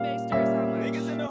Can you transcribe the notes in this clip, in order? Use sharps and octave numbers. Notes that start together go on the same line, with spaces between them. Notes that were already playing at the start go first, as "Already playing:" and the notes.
Already playing: A#2 G3 A#3 C#4 F5
A#2 G3 A#3 C#4 E5